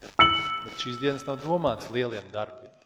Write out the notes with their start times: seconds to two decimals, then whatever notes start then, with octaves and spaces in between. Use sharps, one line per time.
0.19 E6 C#7 F#7